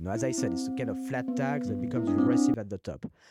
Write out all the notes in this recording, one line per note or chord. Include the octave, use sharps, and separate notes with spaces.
E4
C4
B3
E4
D4
C4
D4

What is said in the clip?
Now, as I said, it's a kind of flat tax that mm-hmm. becomes mm-hmm. regressive at the top.